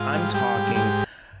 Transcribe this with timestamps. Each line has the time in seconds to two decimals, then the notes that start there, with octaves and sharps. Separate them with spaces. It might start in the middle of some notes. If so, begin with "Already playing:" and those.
Already playing: G#2 F4
0.13 G3
0.34 G3 G4
0.55 G#2
0.75 G#2 G4